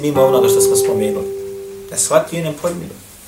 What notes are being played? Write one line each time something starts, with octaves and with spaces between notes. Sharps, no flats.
G3 B4